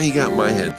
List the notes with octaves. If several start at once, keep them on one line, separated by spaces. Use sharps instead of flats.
D2 C3 G3 F4